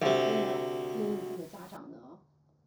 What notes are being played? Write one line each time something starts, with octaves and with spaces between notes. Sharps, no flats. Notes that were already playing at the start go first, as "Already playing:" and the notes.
D2 C3